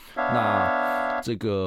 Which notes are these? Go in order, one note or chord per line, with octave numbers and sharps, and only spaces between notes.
B3 D4 C#5 E5 F5